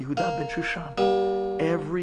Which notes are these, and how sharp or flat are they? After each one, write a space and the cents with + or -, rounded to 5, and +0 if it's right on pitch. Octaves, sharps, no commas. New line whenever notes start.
A#3 +0 F5 +0
G3 -10 A#3 +40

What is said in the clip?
Yehuda ben Shushan every